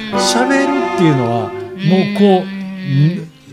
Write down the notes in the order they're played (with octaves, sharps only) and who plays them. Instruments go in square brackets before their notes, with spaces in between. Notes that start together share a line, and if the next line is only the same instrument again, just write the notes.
[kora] G3 B3 B4 [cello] F4 [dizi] F#4 [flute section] A5 D#6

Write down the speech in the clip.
喋るっていうのはもうこううい